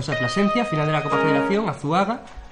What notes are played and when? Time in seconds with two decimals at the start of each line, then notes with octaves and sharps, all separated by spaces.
0.12 D#5
1.11 G#3 C#4 A#4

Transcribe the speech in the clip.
o sea, Plasencia, final de la Copa Federación, Azuaga.